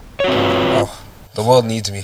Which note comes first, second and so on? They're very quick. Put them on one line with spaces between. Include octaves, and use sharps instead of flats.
C#5 F#4 C4 B4 F4